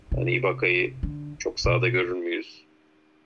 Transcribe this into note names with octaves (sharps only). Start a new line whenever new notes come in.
C3
D3
B2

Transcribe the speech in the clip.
Hani Ibaka'yı çok sağda görür müyüz?